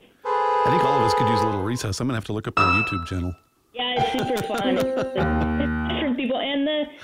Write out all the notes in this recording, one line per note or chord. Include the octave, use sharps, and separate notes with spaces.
G#4 A4 B4 C5
E6
G5
C4
D#2